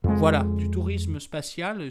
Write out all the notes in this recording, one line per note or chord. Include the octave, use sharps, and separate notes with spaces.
F2 G#3